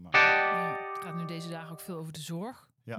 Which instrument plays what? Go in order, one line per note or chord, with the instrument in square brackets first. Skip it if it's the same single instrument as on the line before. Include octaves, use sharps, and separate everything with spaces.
[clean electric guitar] G4 D5 D#5 F#5 G5 A5